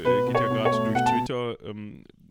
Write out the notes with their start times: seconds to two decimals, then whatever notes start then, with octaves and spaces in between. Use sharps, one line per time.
0.05 B2 B4
0.27 B2
0.35 C#5
0.50 B2
0.65 C#5
0.72 A3
0.95 B2 F#5
1.06 A5